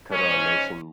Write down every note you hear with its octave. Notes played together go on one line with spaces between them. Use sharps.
G#2 C#4